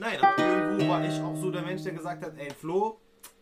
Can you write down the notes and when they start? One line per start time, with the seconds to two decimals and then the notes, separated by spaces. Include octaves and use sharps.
0.23 G4
0.38 D#4 B4 D#5
0.79 D#3 C#5 E5